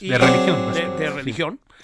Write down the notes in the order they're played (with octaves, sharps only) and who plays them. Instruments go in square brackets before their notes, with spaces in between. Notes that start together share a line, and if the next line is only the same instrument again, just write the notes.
[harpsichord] F#3 C4 D4 G#4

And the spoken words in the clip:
De religión, básicamente, de religión.